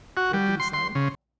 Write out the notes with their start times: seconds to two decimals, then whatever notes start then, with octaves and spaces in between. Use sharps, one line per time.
0.17 F#4
0.33 G3
0.60 C6
0.74 C6
0.95 C#3